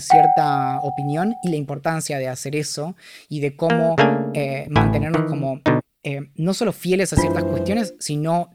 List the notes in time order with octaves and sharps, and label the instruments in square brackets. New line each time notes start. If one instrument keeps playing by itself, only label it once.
[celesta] F#5 G5
[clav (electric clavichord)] A#3
C#3 A3 A#3 D4 G#5
A1 A2 E4 G#5
D#3 E3
B2 D3 D#4
[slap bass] F#2 F3 G#3 [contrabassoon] E3 [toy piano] D4 F4 F5 [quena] C5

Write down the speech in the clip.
cierta opinión y la importancia de hacer eso y de cómo eh, mantenernos como eh, no solo fieles a ciertas cuestiones, sino